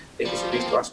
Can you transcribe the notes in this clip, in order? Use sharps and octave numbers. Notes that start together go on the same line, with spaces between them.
F3 G3
A#3
C4
A#3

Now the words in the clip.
de Jesucristo, has